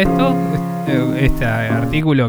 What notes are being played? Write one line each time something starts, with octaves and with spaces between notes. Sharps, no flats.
C#3 F3
C3 D#3
A#2 C#3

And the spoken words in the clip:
esto, es- eh, este artículo